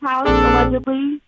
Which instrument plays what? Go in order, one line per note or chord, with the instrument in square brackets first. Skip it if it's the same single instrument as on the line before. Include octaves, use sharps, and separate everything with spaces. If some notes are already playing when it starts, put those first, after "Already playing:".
[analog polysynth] A#1 C4 G#4 [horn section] D4 A4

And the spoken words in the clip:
house allegedly,